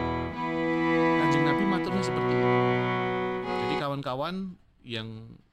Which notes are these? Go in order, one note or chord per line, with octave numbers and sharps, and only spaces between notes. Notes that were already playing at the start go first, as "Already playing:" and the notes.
Already playing: E2 B2 B3 E4
E3 B3 E4 B4
B2 F#3 B3
F#3 B3 G#4